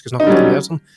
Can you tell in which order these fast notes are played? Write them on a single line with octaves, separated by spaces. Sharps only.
D#4 D3 G3 F#3 C#4